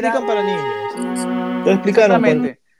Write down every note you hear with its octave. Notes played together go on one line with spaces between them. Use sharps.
G#4 A#5
F#3 B3
B3